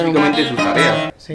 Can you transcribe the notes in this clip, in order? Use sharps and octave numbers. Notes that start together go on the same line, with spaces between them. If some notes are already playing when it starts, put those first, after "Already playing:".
C#3 G3
A#3
G2 A#2 D#5
E3 C#4 E5
D#3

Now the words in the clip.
específicamente de sus tareas, Sí.